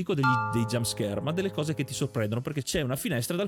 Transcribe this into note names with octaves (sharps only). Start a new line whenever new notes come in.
G#2 A5 D6 F6